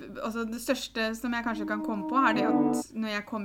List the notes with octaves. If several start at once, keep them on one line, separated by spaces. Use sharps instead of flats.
D#4
D3 B3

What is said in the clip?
altså Det største som jeg kanskje kan komme på, er det at når jeg kom